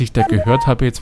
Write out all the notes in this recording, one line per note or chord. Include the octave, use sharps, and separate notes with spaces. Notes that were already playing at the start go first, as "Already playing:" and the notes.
G5
E4
D#5
A#5